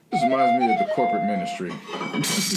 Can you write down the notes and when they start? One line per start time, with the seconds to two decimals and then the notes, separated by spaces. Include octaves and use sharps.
0.12 F#5
0.20 F5
0.29 E5
0.37 F5
0.60 G5
0.67 F#5
0.77 F5
0.87 D#5
0.96 F5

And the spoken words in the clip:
This reminds me of the corporate ministry